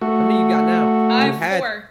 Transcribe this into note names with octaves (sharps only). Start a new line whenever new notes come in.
A3 F#4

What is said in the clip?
How many you got now? I you have had four.